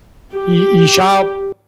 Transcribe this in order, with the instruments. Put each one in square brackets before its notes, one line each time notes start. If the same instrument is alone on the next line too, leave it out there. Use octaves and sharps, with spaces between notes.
[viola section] G4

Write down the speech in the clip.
Y, ya